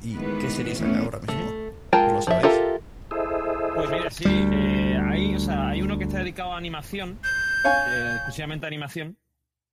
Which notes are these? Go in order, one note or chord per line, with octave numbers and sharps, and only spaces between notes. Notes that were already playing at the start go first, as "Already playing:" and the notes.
A2 D#3 E3 G#3 B3 B4
E3 A3 B3 C#4 E4
A3
G#3 F4 A#4 G5 A5
F3 E5
F4 G4 A4 A#4 E5
E4 G#4 A4 C5 D#5 E5
D2 G3
G6
C#5 F5 G#5